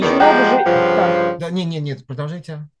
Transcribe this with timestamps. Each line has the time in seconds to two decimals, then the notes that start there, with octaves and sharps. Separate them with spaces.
0.02 E2 D#3
0.20 F3 G3 G#3 F#5 G5 A#5
0.66 G2 C#3 F3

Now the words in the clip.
очень много же... Да. Да, нет, нет, нет, продолжайте.